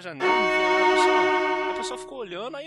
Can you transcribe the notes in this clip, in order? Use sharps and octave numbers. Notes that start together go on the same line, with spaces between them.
D#4 F#4